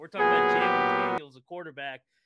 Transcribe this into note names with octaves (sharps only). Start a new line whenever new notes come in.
A#2 F#3 B3 G#4
G4